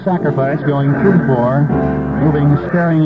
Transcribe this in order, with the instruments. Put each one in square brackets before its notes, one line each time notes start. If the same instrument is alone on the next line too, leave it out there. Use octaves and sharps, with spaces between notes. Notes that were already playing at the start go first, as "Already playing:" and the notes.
[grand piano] C#3 F3 A3 D4 G4
D#2 C#3 E3 A3 D4
D2 D3 G3 C4 E4
D3 F3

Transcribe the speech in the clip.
sacrifice going two to four moving Sperring